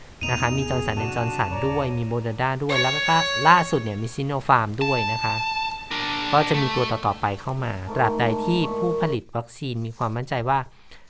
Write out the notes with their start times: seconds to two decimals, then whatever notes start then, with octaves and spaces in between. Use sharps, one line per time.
0.21 E2 A2 B3 D#4 D#7 F7
0.57 G#4
0.97 F#2 C3 D4 F#4 A5
1.49 D#1 C#5 D5 A#5
2.69 C#5
4.82 A5
5.91 D4 A#4
6.54 A3
7.86 G#2 A3 A#4 A5
8.64 A#2 E5 C#6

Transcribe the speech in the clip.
นะคะ มีจอห์นสันแอนด์จอห์นสันด้วย มีโมเดอร์นาด้วย แล้วก็ล่าสุดเนี่ยมีซิโนฟาร์มด้วยนะคะก็จะมีตัวต่อ ๆ ไปเข้ามา ตราบใดที่ผู้ผลิตวัคซีนมีความมั่นใจว่า